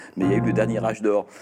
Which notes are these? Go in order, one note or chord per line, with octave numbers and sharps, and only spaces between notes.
B1 A#2 F3 G#3 F4